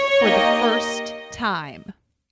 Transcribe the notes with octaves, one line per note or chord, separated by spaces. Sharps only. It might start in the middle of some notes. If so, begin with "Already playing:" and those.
Already playing: C#5
A#3 D#4 G4 D#5